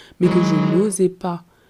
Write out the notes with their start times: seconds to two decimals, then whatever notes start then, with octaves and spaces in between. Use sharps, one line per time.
0.23 E3 F#3 G#3